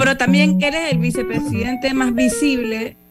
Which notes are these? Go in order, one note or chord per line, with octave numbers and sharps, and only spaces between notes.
F#3
G#5
E3
F#4
D4
G3
F#5
G4
D#5
A#4
A4